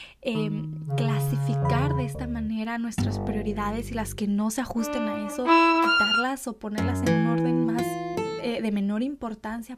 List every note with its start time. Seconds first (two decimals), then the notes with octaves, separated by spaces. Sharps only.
0.35 D#3
0.87 C#3
1.62 E2 B5
2.15 D2
2.98 G1
4.79 D4
5.46 E4 E6
5.85 F6
6.78 F#2
7.06 E3
7.78 F4
8.17 A4